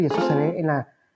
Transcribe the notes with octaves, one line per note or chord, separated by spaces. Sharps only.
A3 C4 F4 G#4